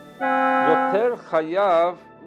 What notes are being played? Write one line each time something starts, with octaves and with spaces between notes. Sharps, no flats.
C4 E5 F#5 G#5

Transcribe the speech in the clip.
יותר חייב